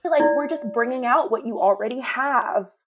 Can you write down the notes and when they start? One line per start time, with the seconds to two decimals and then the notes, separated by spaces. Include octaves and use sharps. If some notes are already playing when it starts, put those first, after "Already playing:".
0.20 E4 D5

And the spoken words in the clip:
like we're just bringing out what you already have.